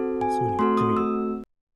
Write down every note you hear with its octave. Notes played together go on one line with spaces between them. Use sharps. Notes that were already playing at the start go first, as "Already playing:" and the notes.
Already playing: C4 F#4 A4
G#5
A3 C4 F#4 A4 C6
D#6
E6